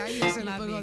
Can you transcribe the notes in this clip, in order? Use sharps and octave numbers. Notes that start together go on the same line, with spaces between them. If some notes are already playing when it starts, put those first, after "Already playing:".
Already playing: A#4 C#5
F3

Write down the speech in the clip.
ahí es el Más juego